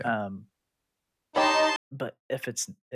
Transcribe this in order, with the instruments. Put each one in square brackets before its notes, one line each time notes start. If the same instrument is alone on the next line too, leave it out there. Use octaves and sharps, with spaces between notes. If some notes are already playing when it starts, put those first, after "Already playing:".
[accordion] D#4 [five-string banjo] G4 C#5 B5 [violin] A5 C6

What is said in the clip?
Um, but if it's